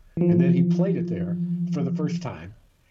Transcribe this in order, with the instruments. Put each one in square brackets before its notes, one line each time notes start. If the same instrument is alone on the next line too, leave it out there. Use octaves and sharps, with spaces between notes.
[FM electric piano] E3 F3